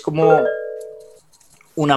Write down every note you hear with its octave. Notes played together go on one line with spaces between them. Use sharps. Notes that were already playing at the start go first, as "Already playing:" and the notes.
A4
B4
D#5
D5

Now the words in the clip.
como una